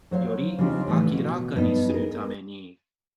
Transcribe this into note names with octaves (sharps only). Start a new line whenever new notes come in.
F#3 C5 C#5 F5
C#3 F3 G3 C4 D4 D#4
A2 E3 G3
B2
G2 B3 D#4
G#4 A#4